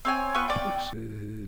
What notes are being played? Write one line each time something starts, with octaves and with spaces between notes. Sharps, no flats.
C4 C#5 G#5
B3 F4 C#6 E6
D5 G5